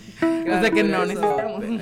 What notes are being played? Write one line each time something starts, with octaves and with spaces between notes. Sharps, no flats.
E4 E5
E4
E4
G#4
G#4 G#5
F#5
E5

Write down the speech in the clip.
o sea que no necesitamos.